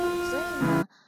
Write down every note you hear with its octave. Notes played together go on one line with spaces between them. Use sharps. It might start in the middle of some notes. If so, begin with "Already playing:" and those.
Already playing: F4
C#3 E3